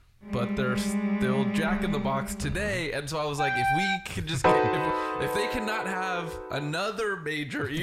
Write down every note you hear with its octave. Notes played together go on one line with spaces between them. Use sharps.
G3 G#3
G5
D#4 F#4 A4 B4 C5 D#5